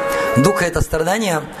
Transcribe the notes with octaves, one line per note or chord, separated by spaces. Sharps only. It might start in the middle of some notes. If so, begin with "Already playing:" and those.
Already playing: C#5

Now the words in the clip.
Духа это страдание,